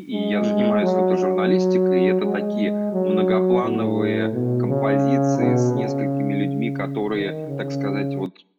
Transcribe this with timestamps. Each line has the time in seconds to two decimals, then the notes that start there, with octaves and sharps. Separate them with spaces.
0.13 G#3
0.82 F#3
1.17 F#3
2.22 G#3
2.93 F#3
3.63 A2
4.32 B2
4.68 C#3
5.38 B2
5.73 C#3
7.13 D#3
7.47 C#3